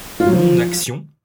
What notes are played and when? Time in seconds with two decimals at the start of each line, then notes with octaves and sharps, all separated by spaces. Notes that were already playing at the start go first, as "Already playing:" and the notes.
0.20 F4
0.26 F#3
0.33 F3